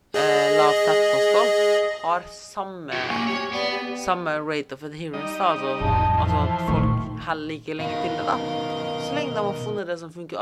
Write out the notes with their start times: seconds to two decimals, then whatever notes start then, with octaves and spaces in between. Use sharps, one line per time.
0.14 G#4 D#5
2.94 F#4 G4
3.10 A#3 G#5 C#6
3.28 G4 C#5
3.53 B3 D5
3.71 G4
5.13 G3 D#4 D#5
5.80 A1 F2 A5
6.18 E3 F3 C5
6.68 A#2 D3 D#3 A3 C#6
7.79 B2 D#3 A#4 D#5 F5